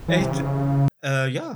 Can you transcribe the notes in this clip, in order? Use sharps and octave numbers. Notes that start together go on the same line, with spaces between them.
E3
C3
C#3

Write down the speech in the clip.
Echt? Äh, ja.